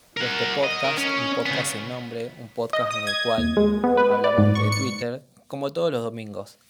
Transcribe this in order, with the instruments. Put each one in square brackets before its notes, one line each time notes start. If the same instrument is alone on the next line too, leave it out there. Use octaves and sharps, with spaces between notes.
[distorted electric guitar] A#4 F#5
D#5
A#4 D#5
C#4
C#3 B3
[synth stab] D#5
D#6
G#6
D#2
G#3
B3
B4
D5
G#2
C#6
C#7